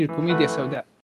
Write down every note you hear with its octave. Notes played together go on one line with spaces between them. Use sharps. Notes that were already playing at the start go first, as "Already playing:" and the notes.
E3
A3 F#4 B4
E3